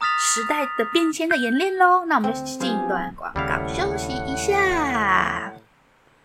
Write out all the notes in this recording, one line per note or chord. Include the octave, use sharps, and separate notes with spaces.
A#5 D#6 F6 A6 B6 F7
G6
D2 C4 G5
F#3 B3 D4 F4 G4 G#4 C5 F5
D#2 A2 C#3 G3 E4 F5 F#5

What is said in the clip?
时代的变迁的演练喽。那我们就进一段广告，休息一下。